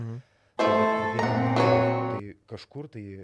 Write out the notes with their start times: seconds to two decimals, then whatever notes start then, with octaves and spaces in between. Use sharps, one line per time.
0.59 A3 E4 A4 C5
1.19 A#2 C4 F#5 A#5
1.56 F#3 B4 C#5